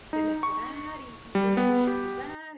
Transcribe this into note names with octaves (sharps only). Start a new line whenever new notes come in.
D#4
C#6
G3
B3
G4